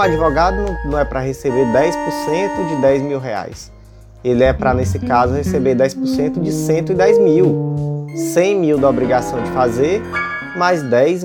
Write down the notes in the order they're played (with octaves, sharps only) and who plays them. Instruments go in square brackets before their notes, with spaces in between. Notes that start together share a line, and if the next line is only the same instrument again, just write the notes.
[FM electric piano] A1 A#4 G#5 A#5 G#6
[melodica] D4 A#5
[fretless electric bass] C#2
G#3
F#2
B3
F2
F#3
[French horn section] C4
D#3
A#4
D3
E4
[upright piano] G2
C#3 E3 G3
F1 F4
D6 F6 G#6 C#7
C#3